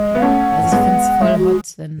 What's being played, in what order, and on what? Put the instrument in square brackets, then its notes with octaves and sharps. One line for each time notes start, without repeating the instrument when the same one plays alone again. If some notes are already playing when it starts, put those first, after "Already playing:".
Already playing: [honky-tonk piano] G#3 [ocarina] D#5
[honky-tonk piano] B3
[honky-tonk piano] A3 C#4 [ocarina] F#5
[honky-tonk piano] G#3 B3
[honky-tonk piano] G#3 [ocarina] E5
[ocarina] F#4